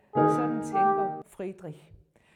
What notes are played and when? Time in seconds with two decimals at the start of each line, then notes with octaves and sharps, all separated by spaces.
0.15 D#3 A#3 D#4 G#4 A#4
0.74 G4